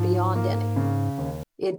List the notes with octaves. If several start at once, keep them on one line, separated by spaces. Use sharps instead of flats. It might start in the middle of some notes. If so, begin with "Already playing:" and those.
Already playing: G#2 F3
A#3
C#3
D#2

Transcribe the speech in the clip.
beyond any. It